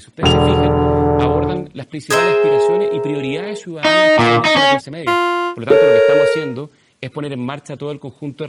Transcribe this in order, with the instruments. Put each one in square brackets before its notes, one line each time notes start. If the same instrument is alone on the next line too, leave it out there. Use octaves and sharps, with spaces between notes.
[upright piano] E1 F7 [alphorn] D3
[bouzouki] G#4 A#4 C5 E5
[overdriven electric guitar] D#4
A#2
D#4
C#4
[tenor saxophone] F4
[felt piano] A4 [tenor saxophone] A#4 [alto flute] C#5